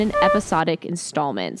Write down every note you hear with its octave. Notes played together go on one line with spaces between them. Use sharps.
D5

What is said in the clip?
an episodic installments.